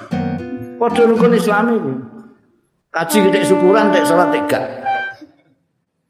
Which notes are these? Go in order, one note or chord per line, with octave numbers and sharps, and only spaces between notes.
F#2 D#3 A#3 B3 C5 F#5
B3 F4
A3 C#4 D#4 F#4 G5
F3 F#3 B3 A4 B4
D4
G5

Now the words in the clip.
Pada rukun Islam itu kaji gede syukuran, tek salat tek gak.